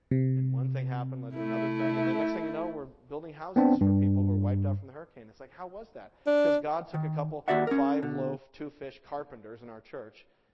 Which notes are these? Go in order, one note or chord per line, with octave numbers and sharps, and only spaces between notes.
C3
A3 E4
B3 C4 D4
G2
D4
D#3
D#2 C#3 F#4 D5 E5 F#5
C#4 A#4
B2 D3